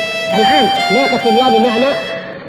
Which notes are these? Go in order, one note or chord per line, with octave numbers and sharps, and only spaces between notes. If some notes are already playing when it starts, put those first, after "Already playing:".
Already playing: E5
G5
F5
G5
E5